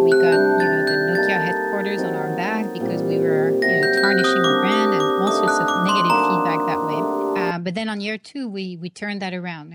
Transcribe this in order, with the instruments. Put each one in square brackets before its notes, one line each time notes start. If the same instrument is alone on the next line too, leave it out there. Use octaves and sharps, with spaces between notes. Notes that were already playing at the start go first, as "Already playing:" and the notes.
Already playing: [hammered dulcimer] C3 F#3 A3
[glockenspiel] F#6
[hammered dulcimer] C3 G3 D4 [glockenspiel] G6
[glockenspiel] A6
G6
[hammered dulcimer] G3 A#3 D#4 A4 [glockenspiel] A6
[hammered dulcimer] F#3 C4 D#4 F#4
A#2 G3 C4 G4
[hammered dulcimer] C3 F#3 C4 [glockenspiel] A#6
[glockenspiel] G6
G6
F#6
F#6
D#6
[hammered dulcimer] G3 A#3 D4 G4 [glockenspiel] D6
[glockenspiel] D#6
D6
[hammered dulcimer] D3 A3 D#4 A4 [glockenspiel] D#6
[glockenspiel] F#6
D6
C6
[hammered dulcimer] D#3 F#3 A#3 D4 [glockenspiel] A#5
[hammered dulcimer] D3 A3 D4 G4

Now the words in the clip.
We got, you know, the Nokia headquarters on our back because we were, you know, tarnishing the brand and all sorts of negative feedback that way. Uh, but then on year two, we, we turned that around.